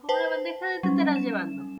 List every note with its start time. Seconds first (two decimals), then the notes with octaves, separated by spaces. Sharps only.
0.09 B4 C5 G5 A5
0.83 F#3 G3 C#4 D#4
1.16 E7